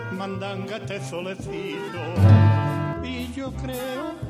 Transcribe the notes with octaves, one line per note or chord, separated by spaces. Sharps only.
G2
A2
D3